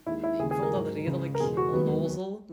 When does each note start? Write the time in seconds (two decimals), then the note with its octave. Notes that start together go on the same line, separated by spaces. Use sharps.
0.06 D#2 D#3 G#3 E4
0.23 E4
0.39 D#2 C#3 G#3 G#4
0.51 G#4
0.63 A#4
0.74 G#2 F#3
1.07 C#2 C#3 G#3
1.35 A#4
1.40 E2 B2 G#3 G#4
1.57 F#4
1.73 D#2 D#3 F#3 B3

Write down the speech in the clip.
ik vond dat redelijk onnozel, mhm.